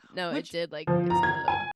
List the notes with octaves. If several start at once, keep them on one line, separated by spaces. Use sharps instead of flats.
F3
A#5
G#6
G#5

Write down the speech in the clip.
No, Which- it did like explode.